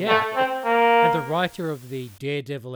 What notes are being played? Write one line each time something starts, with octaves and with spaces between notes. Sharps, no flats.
A3
C4
A#3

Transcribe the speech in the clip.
Yeah. while. And the writer of the Daredevil